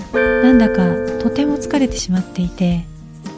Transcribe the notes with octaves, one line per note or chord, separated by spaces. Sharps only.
B3 A4 C5 G6 A6 D7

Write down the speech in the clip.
なんだかとても疲れてしまっていて